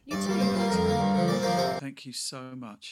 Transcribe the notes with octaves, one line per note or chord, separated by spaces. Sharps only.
G2 D5
G3 A#3
G2 C5
G3 A#3 F4
F2 A#4
D3 A#3
G2
D3 F3
A#2 D5
F3 A#3 C5
C3 C5